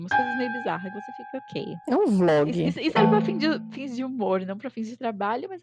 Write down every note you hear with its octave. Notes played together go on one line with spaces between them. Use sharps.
G5 G#5 G6
E3 G3 A3 B4 G5 A5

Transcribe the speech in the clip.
umas coisas meio bizarras que você fica ok. É um vlog. Isso, isso, era pra fim de, fins de humor, não pra fins de trabalho, mas